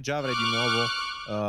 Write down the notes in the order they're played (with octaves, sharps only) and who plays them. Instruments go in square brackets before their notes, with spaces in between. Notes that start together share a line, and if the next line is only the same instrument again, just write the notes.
[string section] C#6 D6 F6 F#6